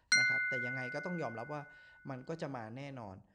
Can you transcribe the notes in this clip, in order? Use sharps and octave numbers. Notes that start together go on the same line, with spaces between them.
F#6 C7